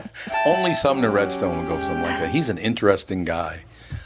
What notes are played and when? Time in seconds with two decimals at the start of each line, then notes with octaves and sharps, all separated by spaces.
0.30 E5 G5 A5
0.84 F#3 C#4 G4
1.73 G#3 G5